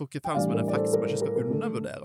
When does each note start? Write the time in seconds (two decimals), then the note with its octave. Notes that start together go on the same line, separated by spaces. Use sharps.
0.24 G5
0.35 A2 E3 G3 D4 D5 F5
0.54 A#4 D5
0.68 D5
0.73 A4 C5
0.93 A#4
1.07 A4
1.22 A#4
1.36 A#4
1.50 D3 A3 D4 A4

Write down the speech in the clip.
trukket frem som en effekt som man ikke skal undervurdere,